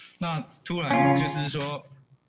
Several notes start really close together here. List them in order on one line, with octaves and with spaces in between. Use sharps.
C#4 F4 C#3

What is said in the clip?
那突然就是说。